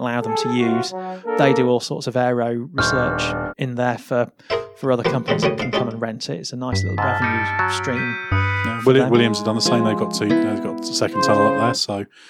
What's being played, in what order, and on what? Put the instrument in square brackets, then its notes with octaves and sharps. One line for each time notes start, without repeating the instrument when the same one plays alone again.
[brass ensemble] G#4 A4
C2 G2 A3 F4 F#4
F#3
A#3 D4 A4 A#4
[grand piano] D#1 [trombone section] B3 D4 [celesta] C6 C#6 G6 [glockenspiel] F6
[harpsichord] G#4 A#4 C5 E5
F3 A#3 G4 B4 C5
A1 C#3 G#3 C4
F#2 A2 C#3 G3 C#5 D#6
G#2 F5
G#3 C#4 D#4 F4 G4
[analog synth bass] G2 [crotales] B6
[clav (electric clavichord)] G#2 G#3 [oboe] A5 [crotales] E6 F6
[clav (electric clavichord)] G3 D#4 [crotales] A6 C#7 D7
[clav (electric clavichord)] F#3
[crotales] G6 B6 D#7
[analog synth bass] G2 [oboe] B4 [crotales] D#6 C#7
[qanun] G#3
F3 G#3
B3 E4
[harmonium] C#3 C5